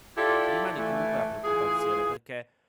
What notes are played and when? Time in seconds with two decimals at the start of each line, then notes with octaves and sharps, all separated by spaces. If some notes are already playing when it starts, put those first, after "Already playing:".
0.17 E4 F4 G4 A4 D5
0.78 E3 A3
1.45 E3 F4 G#4